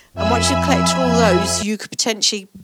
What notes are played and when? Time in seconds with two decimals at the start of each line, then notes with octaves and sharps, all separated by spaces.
0.14 F2 E5 G#5 B5 E6